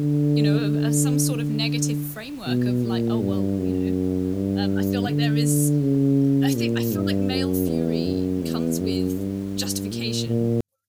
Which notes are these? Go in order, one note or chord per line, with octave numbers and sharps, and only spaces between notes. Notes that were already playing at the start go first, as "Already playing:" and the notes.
Already playing: D3
D3
D3
B2
A#2
G2
F#2
G2
D3
C#3
A#2
G2
F#2
E2
F#2
E2
F#2
G2
A#2
A#2